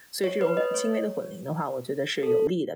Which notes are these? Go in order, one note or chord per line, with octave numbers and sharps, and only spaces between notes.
C#5
B4
D#5
C#5
A4